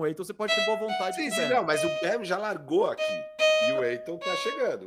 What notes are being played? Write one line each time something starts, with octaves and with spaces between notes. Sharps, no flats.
E5
F#5
E5
D#5
D#5
D#5
C#5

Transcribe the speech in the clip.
o Eiton, você pode ter boa vontade sim, com sim, o Ben. Sim, não, mas o Ben já largou aqui. E o Eiton tá chegando.